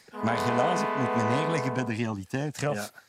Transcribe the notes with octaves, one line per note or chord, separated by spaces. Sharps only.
G#3 A3 B3